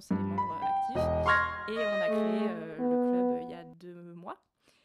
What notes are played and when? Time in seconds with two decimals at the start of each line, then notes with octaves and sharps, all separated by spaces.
0.11 G2
0.38 B5
0.62 G5
0.95 E1 D#5
1.26 C6 C#6 F6 G#6 A#6
1.76 D#5
2.08 A3 G#4
2.79 B3